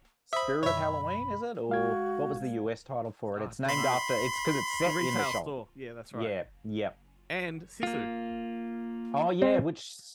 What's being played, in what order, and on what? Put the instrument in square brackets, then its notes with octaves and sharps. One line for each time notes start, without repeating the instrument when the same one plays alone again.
[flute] C5 [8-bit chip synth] E5 B5 [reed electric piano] D#6
[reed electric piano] F#2 B2 [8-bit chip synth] C#5 E5 [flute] B5
[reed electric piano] G#3 F5 G#6 [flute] F#4
[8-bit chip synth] B5 C6
[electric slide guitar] A#3 F4
[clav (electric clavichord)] C4